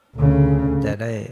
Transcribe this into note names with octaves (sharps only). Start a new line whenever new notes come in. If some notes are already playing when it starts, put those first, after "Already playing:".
D2 C#3